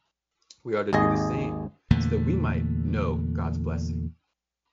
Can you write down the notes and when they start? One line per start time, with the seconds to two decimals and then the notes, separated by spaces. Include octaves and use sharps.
0.93 G#1 D#2 G#4 D#5
1.91 E2 A#2 D3 A3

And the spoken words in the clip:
We are to do the same so that we might know God's blessing.